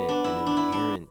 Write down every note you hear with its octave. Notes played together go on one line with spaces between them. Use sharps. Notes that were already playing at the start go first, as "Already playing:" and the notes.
Already playing: B3
D4
E4
D4
E4
D4